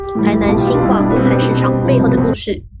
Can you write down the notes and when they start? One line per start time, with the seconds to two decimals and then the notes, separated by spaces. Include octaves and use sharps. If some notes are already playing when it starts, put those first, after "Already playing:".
Already playing: G4
0.15 A2 E3 G3
0.42 G4
0.49 B2 G3 F4
0.61 G4
0.66 F4
0.75 D4
0.83 B2 G3 E4
1.00 D4
1.10 B3
1.16 B2 G3 C4
1.25 B3
1.34 C4
1.42 D4
1.51 B2 G3 C4
1.84 C3 F3
2.08 B3
2.17 B2 C4